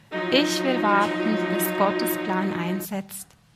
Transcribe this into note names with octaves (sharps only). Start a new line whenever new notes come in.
F3 F#3 D#4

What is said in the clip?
Ich will warten, bis Gottes Plan einsetzt,